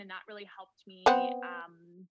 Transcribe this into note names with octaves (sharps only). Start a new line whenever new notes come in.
B3 C4 F#5